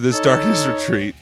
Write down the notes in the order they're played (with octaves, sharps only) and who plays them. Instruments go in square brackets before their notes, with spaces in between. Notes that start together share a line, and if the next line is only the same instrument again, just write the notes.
[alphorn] D#4 [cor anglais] A4 [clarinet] C#5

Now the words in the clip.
this darkness retreat,